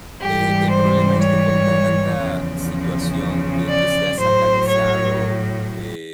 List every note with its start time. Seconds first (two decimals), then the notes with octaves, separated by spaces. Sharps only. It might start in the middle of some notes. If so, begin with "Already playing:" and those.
0.20 G#2 E3 G3 G4
0.70 C5
1.20 C#5
2.20 E2 C#3 F3
3.69 D5
4.18 A2 F#3 C5
4.68 C#5